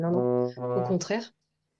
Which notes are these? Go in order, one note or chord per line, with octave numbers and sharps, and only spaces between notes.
B2
B2